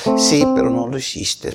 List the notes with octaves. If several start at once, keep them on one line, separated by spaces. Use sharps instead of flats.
A3 C4
C4